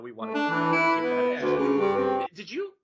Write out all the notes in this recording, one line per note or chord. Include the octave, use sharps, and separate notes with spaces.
A3
D4
E3
E4
B3
D2
C#3
G2
C4